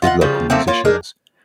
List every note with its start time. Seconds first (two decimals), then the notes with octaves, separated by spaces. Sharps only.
0.02 F4 D#5 F5 F#5
0.21 C#3 F3 G3 F4
0.50 F3 A3 A#3 C4
0.67 A#3 F4 C#5
0.85 D4 D#4 G#4 A#4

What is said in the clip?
with local musicians.